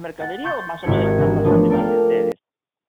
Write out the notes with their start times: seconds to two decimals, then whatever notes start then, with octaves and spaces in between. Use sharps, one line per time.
0.20 F#5 A6
0.44 C6 C#6 G6 A6
0.83 G#1 E4 G4 G#6 C#7
1.17 E3 D4 F#4 A#4
1.44 F3 A3 B3 C#4 D4
1.70 A4 A#4 D5 F5 G5